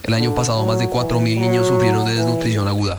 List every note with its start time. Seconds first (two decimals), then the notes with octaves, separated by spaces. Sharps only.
0.17 D3
0.57 F#3
0.97 E3
1.37 F#3
2.16 E3